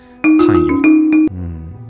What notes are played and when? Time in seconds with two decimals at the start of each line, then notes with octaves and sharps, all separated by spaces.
0.24 D#4
0.39 F4
0.54 F4
0.69 C#4
0.84 D#4
1.12 D#4